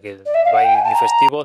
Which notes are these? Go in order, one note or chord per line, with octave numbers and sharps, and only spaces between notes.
D5
E5
F5
F#5
G5
G#5
A5
A#5